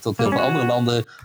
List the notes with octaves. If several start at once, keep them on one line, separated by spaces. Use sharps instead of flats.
A#3
G3
C#4
F#4